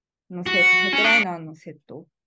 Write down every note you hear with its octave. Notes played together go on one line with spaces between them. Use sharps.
F#4
C#4
D4